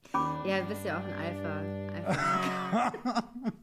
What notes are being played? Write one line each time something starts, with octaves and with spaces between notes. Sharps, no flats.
D#2 C#4 D4 B5 D6
G2
C#3 F#3